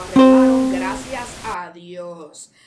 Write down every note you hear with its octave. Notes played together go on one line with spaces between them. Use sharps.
C4 C5